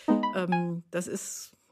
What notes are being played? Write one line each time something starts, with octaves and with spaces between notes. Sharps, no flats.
G#3 B3 D#4
B5
G#5